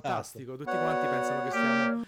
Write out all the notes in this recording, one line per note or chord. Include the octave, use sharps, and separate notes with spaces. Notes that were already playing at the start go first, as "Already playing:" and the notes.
B3 F#4 B4 C#5 D5 F#5
A#3 G4 C#5 D5 F6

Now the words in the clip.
fantastico, tutti quanti pensano che stiamo